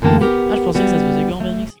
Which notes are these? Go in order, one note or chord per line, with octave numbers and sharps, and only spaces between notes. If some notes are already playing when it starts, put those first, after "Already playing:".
F#2 D3 E3 A#3 G5 A5
B3 G4 A#4
G3 B3 F#4
A3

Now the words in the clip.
Oui. Ah, je pensais que ça se faisait que en BMX.